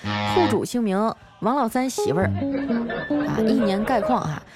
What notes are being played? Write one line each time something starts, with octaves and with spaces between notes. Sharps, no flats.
G#2
G#4
G2
C#4
A#3
A6
D4
A3
C#5
D#5